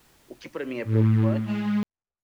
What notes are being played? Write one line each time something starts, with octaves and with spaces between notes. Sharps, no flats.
A2
G#3